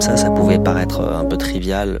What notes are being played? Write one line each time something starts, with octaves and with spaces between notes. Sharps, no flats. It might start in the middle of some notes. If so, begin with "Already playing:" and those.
Already playing: G#2 G#3
C#4
G#2
C#4
C#4
C#4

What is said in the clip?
ça, ça pouvait paraître euh, un peu trivial,